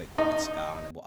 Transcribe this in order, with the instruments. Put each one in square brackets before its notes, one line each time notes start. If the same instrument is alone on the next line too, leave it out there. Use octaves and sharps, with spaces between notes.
[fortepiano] D#4